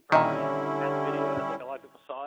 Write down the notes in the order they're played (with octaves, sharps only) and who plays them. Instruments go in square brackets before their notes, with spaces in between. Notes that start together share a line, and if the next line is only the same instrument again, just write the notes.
[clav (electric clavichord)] A#2 D#3 [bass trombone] D3 [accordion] G3 C#4 E4 [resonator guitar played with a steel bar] D#5 E5